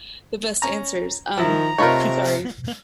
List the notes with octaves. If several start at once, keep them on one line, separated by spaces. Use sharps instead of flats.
C#4 A#5
D#3 F3 E4 A#5
C3 A3 D#4 F4 A#4 B4 C#5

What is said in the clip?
the best answers. Um, sorry.